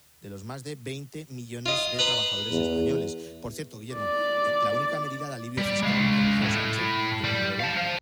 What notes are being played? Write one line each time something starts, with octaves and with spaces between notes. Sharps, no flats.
F4 D#5
B4 A#5 C6
E2
D5
G3
G#3 F5
A2
G3
F5 A5
C5 F5